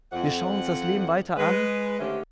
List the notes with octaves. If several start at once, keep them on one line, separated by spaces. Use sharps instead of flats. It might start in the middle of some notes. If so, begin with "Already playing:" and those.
F2 F#5
G#3 B4
D3 D#3 A3 C#4 G4 C5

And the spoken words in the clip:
Wir schauen uns das Leben weiter an